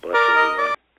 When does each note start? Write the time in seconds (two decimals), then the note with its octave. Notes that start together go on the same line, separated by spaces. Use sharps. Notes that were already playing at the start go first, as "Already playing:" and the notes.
0.14 A#4 D5
0.36 D#5
0.59 D5